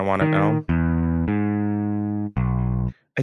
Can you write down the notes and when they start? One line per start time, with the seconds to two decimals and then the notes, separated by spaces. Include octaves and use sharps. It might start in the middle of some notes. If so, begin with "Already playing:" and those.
0.21 D#3
0.69 E2
1.28 G#2
2.37 B1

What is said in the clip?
of want it now. I